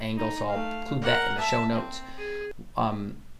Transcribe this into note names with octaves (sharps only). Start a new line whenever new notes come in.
D#4
A3 F5
A#4 F#5
E5 A5
C4
G#4